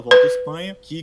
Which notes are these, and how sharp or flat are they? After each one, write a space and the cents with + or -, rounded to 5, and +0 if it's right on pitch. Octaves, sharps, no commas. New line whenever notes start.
B4 +20